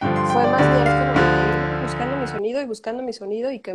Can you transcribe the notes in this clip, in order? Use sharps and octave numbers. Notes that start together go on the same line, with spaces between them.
G2 D3 F3 G5
C6
G5
D5
D2 D3 G3 D5
F5
D2 D3 F3